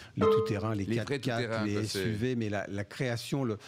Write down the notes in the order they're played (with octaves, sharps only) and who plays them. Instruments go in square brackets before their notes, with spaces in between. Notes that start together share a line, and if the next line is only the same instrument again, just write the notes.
[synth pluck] G#3 A4 C6 D#6